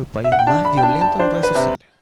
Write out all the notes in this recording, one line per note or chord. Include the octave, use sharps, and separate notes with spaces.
E5
F#5
G5
D4 A5
B5
G5
D4 A5
A5
D4 C5
B4
C3